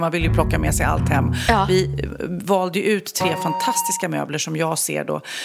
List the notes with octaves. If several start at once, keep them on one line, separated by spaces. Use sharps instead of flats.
D1 G#1 A2 F#3
F2 B2
C#2
F#3 A#5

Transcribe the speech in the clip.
Man ville ju plocka med sig allt hem. Ja. Vi valde ut tre fantastiska möbler som jag ser då